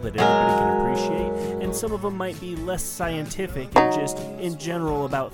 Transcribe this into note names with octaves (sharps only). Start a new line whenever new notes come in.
F#3 G#3 A#4
F#3 D#4